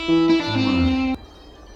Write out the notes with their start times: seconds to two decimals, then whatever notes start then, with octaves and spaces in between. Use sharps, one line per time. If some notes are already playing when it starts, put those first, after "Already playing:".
Already playing: E4
0.08 E3
0.30 E4
0.40 D4
0.55 C4